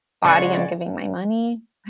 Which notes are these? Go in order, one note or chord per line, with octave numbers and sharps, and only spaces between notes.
C#3 G#3 D5 F#5 C#6